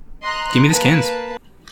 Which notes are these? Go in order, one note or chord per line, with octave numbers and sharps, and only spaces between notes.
D#5 A#5 C6 F#6
A#3 B4 A5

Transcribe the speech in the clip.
give me the Skins.